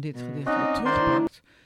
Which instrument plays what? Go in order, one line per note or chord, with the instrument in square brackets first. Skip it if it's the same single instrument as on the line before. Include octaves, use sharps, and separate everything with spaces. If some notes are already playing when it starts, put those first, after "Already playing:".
[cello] B2
[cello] C4 D#4 [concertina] C#4 D#5 [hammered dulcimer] D5 F#5
[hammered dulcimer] A2 A#4 [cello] D#3 D4 [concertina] C5 D5 C6